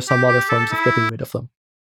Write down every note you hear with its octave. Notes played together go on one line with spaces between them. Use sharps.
G4
G4
A4
E4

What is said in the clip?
some other forms of getting rid of them.